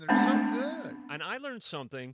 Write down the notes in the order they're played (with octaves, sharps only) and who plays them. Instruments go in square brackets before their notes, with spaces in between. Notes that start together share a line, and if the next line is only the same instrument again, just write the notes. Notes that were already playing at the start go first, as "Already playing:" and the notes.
[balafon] G#3 A3 B3 C4 D4